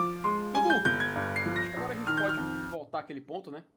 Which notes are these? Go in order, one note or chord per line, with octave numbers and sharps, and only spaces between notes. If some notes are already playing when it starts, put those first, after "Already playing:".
Already playing: F3 D6
G#3 C6
G3 G#5
G6
G1 G6
G#6
G2
C7
F3
A#6
A#1
D#3 F6
G6
F6
F2